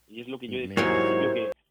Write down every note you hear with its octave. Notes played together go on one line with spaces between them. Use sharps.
G#2 F#3 A#3 E4 G4 A#4 C5 C#5